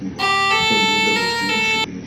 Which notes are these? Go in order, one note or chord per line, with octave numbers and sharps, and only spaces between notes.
G4
A4
A#4
A4